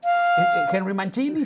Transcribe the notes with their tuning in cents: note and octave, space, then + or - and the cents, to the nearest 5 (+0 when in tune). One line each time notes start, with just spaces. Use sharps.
F5 +0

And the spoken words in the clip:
eh, eh, Henry Mancini.